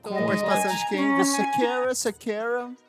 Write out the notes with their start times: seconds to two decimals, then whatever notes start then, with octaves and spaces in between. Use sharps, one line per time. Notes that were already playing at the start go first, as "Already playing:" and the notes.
0.15 D#5
0.50 G#5
0.69 A#5
0.97 C#4
1.33 G#5
1.63 A#5